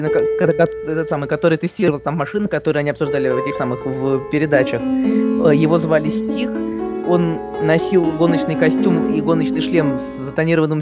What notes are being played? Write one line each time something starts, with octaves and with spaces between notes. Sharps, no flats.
A4
A4
C5
C5
A4
G#4
C#4
C4
A3
A3
C#4
E4
F#4
G#4
G#4
F#4
D#4
C#4
C4
A3
G#3
C4
D#4
C#4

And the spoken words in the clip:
на этот самый, который тестировал там машины, которые они обсуждали в этих самых в передачах. Э, Его звали Стиг. Он носил гоночный костюм и гоночный шлем с затонированным